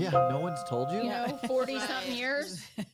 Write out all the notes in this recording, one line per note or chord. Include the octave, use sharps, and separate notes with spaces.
C5 F5 D#6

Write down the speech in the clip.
yeah. No one's told you. You know, 40 something years.